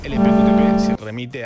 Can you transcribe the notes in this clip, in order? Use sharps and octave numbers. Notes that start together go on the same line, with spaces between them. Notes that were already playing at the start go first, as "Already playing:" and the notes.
G3 A3